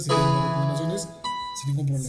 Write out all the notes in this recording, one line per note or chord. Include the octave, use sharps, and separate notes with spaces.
E3 G#4 B4 E5
B5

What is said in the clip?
Si tienen dos recomendaciones, sin ningún problema.